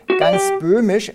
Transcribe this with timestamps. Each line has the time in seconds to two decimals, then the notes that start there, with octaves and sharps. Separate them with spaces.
0.10 F#4
0.21 D5
0.33 G4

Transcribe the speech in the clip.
ganz böhmisch